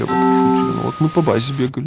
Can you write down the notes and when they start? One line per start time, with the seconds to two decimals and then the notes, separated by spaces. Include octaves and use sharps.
0.08 F#3 C4 G4 A5 E6
0.57 D#6